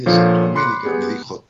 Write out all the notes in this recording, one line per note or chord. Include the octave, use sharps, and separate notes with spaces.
A#2 D3 F3 C#5 F5
B5 C6 D6 F#6 C#7
B3 G4 G#4